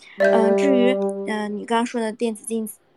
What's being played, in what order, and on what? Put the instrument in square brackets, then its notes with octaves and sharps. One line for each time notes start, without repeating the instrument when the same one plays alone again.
[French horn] G3 [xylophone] D5 E5 G6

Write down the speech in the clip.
嗯，至于嗯你刚刚说的电子竞